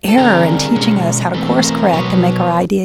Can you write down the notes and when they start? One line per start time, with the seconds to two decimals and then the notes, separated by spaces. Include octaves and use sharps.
0.08 A4
0.18 D3 G3 C4 G#4 A#4
0.76 B2 G#3 C#4
1.34 E3 A3 C4 A4 B4
1.64 A#4 C5
1.93 B2 F#3 B3 B4 C#5